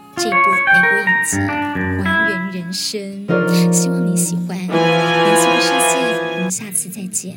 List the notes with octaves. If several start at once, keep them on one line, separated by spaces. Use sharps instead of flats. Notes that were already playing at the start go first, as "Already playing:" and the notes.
F4
C#5
C#5
G5
A#4
A#5
G2
D4
F#2
E4
F3 D#4 F4 A#4 C#5 D5
E3 F3 G#5